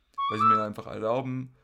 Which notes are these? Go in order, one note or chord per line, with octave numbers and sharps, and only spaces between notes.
C#6
D6
E6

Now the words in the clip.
weil sie mir einfach erlauben,